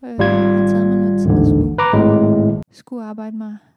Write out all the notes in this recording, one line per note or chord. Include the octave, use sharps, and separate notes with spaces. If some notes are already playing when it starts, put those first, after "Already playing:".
G#1 G3 F4 G#6
A1 D#2 G#2 D3
B4 A#5 D6
G#1 A2 G#3